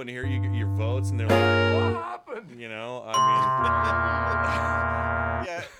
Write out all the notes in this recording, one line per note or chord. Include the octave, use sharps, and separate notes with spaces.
G2
A#3 F4 G#4 A#4 C#5
C3 C6
E2 A#2 A#3